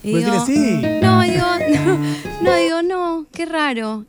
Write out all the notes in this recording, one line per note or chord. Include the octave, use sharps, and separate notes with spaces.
A3
D#4
A2
E4
D#5
D3
G#4
C5